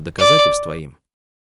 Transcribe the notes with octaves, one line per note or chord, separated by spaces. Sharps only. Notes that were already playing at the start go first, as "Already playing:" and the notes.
D5